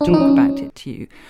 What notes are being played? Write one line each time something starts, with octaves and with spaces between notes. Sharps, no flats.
D4
F3
D#4
C#4